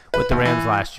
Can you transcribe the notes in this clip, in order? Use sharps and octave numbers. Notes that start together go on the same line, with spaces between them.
B4
D#2
E3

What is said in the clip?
with the Rams last